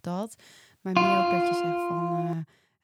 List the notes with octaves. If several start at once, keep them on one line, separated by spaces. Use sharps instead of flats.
F4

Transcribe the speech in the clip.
dat. Maar meer ook dat je zegt van eh,